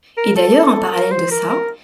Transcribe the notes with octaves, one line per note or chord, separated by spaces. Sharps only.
A#4
A4
A#4
C5
A#4
A#4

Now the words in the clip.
Et d'ailleurs, en parallèle de ça,